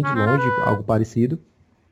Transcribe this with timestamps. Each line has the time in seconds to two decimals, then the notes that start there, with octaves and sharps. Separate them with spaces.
0.04 C#4
0.15 C4
0.26 F4
0.37 B4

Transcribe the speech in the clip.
de longe, algo parecido.